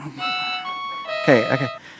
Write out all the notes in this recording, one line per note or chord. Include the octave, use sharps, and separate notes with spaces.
F#5 E6
C#6
D#5 E5